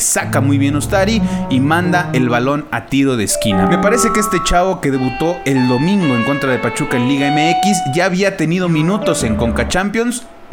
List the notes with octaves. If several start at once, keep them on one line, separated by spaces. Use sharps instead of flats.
A2
C2
F#3
G#2
D#3
D5 E5
F#3 D4 G4 G5 G#5 D#6
E5 C#6 E6
G4
A5
C#5
A4
B3
F#5
E3
D4 D5
E2 G#3
C#2 D5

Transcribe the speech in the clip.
saca muy bien Ustari y manda el balón a tiro de esquina. Me parece que este chavo que debutó el domingo en contra de Pachuca en Liga MX ya había tenido minutos en Conca Champions.